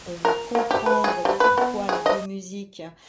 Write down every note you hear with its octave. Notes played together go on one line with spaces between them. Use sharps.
A#4
A#3
G4
B4
G#4
G3
B4
B3
G#4
D#5